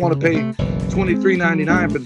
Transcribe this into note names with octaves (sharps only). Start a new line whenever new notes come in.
C#3
C3 G#3 A3
F#1 B1 E3
G#3 C4
F#3
A#1 G#3 A3 D4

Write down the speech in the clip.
want to pay twenty three ninety nine for the